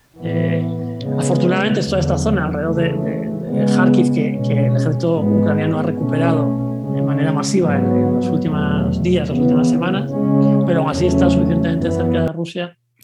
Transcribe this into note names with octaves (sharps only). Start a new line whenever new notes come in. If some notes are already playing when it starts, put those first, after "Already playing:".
A2 E3 B3
C#3 G#3 B3
E2 D3 F#3
C#3 E3 A3
C#3 G#3 B3
B2 G#3 C#4
G#2 G#3 B3
B2 A3 C#4
C#3 G#3 C#4
G#2 F#3 B3
E2 B2 F#3 A3
C#3 E3 B3
C#3 G#3 C#4
E2 C#3 F#3 A3 C#4
F#2 E3 B3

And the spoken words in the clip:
Eh, afortunadamente, toda esta zona alrededor de, de, Kharkiv que, el ejército ucraniano ha recuperado de manera masiva en, los últimos días, las últimas semanas, pero aún así está suficientemente cerca de Rusia